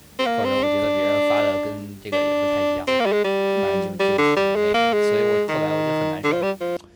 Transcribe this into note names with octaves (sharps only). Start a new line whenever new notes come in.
C4
A#3
C4
D4
D4
C4
A#3
G3
G#3
G3
G3
D3
G3
G#3
A#3
G#3
D#3
D3
F3
G3
F3